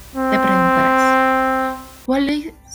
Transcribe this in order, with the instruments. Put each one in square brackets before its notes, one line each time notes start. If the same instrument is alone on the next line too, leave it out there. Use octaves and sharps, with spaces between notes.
[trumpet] C4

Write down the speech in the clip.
te preguntarás, ¿cuáles